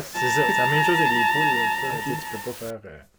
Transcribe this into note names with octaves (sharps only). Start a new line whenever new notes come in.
A5 A#5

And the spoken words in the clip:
C'est ça. C'est la même chose avec les poules. là, pis ça, tu peux pas faire euh,